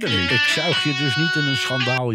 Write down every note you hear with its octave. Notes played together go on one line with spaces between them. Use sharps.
C#4
D4
E4
F#4
G4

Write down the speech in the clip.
ken hem niet. Ik, zuig je dus niet in een schandaal,